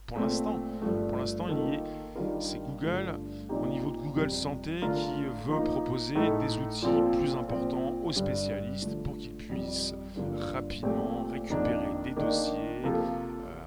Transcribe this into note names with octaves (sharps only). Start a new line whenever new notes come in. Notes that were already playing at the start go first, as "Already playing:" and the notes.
A#2 A3 C4
G2 F3 A3
D#3 A#3 F4 A4
D#3 G3 D4 F4 A#4
G2 D3 A3 D4 F4
A#2 F3 C4 D#4 G4
F2 C3 G3
D3 A3 D4 F4 A#4
F3 A#3 D#4
A2 A3 D#4 A4
A#2 F3 C4 F4 A4
A#2 F3 C4
G2 D3 G3
D3 F3 A3
F2 C3 G3
G2 D3 F3 A#3 F4
A#2 F3 A3 C4 G4
F2 D#3 A#3 D4
D#3 A#3 D4
C3 F3 A#3 F4 A4